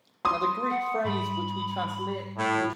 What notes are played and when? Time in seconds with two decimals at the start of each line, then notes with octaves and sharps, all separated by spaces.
0.25 B5 C6 D#6
0.70 F#5
1.05 G#2 G3 B5
2.37 A2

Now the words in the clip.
Now, the Greek phrase which we translate, which